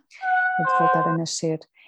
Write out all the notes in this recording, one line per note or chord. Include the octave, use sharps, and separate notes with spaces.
F#5
C5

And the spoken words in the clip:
e de voltar a nascer.